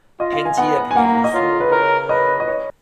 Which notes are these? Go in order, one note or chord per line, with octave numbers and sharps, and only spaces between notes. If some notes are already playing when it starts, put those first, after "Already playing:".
F4 D#5
F5
G#5
B3 F#5
G#5
A#3 F#5
A#5
A#5
D#5
F4 C#5
B4
A#4 C#5
B4 D#5
D#5
C#5